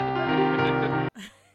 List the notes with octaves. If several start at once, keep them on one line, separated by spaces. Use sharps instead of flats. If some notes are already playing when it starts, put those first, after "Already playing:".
Already playing: C2 G4
F4
C3 D#3 A#4
G4
C2 A#4
C3 D#3